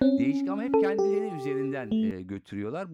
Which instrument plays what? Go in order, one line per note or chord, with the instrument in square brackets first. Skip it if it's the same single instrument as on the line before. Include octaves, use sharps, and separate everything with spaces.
[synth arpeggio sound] C4 [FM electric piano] C#4
[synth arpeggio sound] A4
[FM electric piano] G4
A3